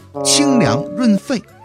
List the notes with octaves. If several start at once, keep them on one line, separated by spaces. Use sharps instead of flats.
C#3 D5
D4
D5